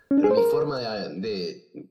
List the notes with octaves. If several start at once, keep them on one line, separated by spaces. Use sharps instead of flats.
C#4
D4
G#4
C5
A#4